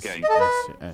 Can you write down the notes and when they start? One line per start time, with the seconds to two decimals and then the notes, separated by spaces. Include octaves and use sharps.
0.24 D#5
0.29 A4
0.35 D#5
0.40 B4